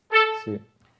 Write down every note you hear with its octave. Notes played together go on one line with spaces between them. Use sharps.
A4